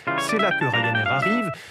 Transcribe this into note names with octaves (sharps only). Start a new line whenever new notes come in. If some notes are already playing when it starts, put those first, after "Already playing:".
C#3 E3 G3 F4
C#5
D5
E5
G5
A5
G2 F3 A#3 D4 A#5
A5
G5
F5
E5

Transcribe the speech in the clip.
C'est là que Ryanair arrive.